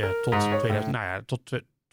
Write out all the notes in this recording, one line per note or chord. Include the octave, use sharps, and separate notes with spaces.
A#4
G#2
C#5
A2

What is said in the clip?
tot, 2000, nou ja, tot